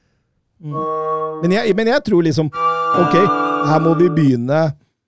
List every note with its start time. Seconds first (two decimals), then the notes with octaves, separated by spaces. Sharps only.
0.73 D#3 C#6
2.53 E3 D6 F6
2.94 D3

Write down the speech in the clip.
men, jeg, men jeg tror liksom Ok, her må vi begynne